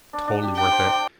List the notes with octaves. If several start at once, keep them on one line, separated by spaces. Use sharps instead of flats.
D4
D4
G4
D4 G5
C5
D4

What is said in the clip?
totally worth it.